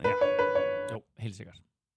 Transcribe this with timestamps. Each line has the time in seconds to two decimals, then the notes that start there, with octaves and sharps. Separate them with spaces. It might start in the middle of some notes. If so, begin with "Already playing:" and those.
0.04 B4
0.21 C#5
0.39 B4
0.55 C#5